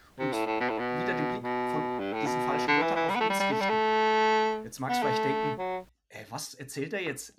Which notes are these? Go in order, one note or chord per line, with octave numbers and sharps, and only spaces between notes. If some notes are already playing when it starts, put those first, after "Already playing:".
C3
A2
A2
B2
A2
B2
B2
G2
A2
B2
D3
E3
E3
G3
B3
A3
G3
G3
A3
G3
A3
B3
A3
F#3